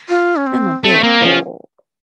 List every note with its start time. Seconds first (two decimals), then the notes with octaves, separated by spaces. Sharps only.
0.09 F4
0.36 C#4
0.47 C4
0.84 A3 C4
1.03 A#3 C4
1.22 F3 C#4